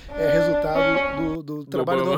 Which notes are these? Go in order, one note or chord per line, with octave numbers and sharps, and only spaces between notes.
D4
C#4